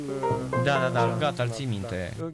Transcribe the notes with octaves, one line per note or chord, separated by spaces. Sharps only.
G3
A#4
C2
F3 C5
F3 C5
F3 A#4